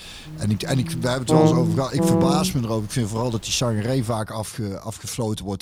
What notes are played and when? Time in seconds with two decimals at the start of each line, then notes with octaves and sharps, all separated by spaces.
0.25 D#3
0.60 E3
1.28 D#3 E3
1.97 E3 F#3